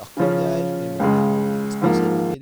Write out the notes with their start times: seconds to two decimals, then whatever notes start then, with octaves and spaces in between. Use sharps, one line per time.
0.17 C#3 F3 C#4
1.00 C#2 C#3 G#3
1.82 G#2 F3 A#3